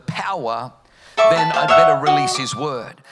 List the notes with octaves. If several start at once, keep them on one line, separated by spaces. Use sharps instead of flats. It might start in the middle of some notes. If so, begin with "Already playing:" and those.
A4 E5 C#6 D6
B4 A5
C5 F5 A5
C#5 D#5 E5 F#5
F#4 D#5
D6